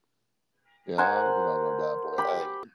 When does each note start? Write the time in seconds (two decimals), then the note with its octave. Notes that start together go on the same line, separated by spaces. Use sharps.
0.98 A#4 C5 F#5 G#5
2.18 G4 B5